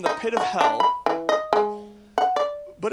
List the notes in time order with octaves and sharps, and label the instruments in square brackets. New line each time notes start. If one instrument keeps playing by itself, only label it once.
[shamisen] D#4
F#4
D4
B5
E3
D#5
G#3
F#5
D5